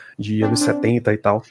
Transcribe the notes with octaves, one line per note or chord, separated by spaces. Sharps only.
C4 D4
C4 D4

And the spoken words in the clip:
de anos 70 e tal.